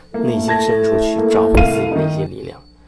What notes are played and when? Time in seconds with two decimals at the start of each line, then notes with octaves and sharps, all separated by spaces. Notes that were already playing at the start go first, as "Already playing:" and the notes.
0.14 A3 A#3 E4 A4
0.48 A5 G#6 A#6
1.18 A#3
1.57 C2 F5 D#7
1.92 D#3 D#4